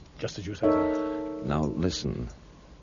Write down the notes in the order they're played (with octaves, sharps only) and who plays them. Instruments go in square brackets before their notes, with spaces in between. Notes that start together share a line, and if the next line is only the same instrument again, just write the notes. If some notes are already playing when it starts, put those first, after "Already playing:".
[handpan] D#4 A4 A#4 C#5 E5